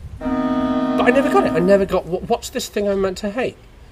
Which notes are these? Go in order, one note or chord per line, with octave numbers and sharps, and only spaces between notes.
D#3 A3 B3 C4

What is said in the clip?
but I never got it. I never got what, what's this thing I'm meant to hate.